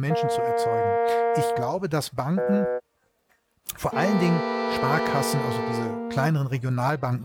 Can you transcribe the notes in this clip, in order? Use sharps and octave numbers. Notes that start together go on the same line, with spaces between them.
A#3
B2
A#3 G4 A4 B4 E5